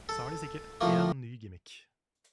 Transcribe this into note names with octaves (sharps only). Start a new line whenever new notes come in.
A4
A2 F3 A#3